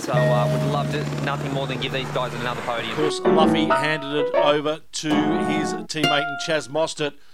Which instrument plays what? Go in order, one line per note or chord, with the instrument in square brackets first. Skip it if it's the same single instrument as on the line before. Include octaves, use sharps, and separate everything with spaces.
[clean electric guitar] D2 D#5
[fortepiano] F#4
F#3 G3 A3 F4 F#4
A2 D#3 E3
E5 A#5 D#6 E6 F#6
B4
C#5 D5 E5 A#5
[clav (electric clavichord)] F2 G#2 C#3 [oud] F3 G#3 A3 [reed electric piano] D#4 [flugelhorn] F#4
[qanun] F5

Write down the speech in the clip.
So uh, would love to nothing more than give these guys another podium. Of course, Luffy handed it over to his teammate Chaz Mostert.